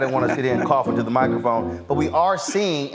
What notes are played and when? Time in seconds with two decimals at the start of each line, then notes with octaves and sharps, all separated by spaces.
0.15 A#2 F#3 B3 D#4
0.50 A#2 F#3 B3 D#4
0.85 A#2 F3 A#3 C#4
1.20 A#2 F3 A#3 C#4
1.56 F2 F3 B3
1.90 F2 F3 B3